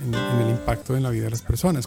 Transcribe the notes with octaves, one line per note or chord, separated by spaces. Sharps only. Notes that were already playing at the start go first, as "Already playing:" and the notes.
G3 D4 C5 E5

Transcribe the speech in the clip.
en, el impacto en la vida de las personas.